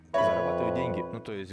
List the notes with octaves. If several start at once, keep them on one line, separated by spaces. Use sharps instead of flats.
F2 B4 C#5 E5 B5